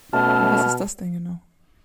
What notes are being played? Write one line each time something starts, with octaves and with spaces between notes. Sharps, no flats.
B2 A3 C#4 E5 A5 F6